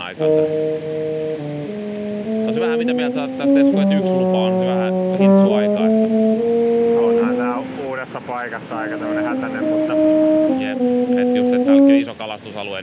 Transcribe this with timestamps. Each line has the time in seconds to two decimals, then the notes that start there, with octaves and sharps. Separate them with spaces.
0.19 D#3
0.48 D#3
0.78 D#3
1.37 D3
1.66 G#3
2.24 A3
2.54 A#3
2.83 B3
3.13 C4
3.42 C#4
3.72 G3
4.01 F#3
5.19 G3
5.48 G#3
5.78 A3
6.07 A3
6.36 A#3
7.24 B3
7.54 C4
8.72 D#4
9.01 D#4
9.30 C4
9.60 D#4
9.89 D#4
10.48 C4
10.77 B3
11.07 B3
11.65 C#4